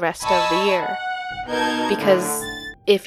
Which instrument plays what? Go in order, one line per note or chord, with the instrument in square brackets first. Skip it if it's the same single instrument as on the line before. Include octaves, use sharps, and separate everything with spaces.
[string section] D#5 G#5 A5 B5 C#6 E6
F#5
B2 D#4 A#4 A5 G6 G#6
A2 D3
A6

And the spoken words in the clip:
rest of the year. Because, if